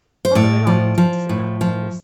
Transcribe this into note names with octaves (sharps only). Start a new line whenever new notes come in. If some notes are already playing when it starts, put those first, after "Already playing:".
C5
A2 D5
F3
F3
A2
F3